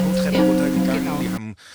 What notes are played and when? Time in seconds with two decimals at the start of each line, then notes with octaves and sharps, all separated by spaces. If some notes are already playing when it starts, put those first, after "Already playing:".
Already playing: F#3 C5
0.35 C4 D#4 C5
0.76 F#3